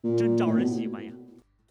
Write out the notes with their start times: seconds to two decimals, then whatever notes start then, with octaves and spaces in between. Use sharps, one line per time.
0.04 A#2
0.46 A2
0.57 B2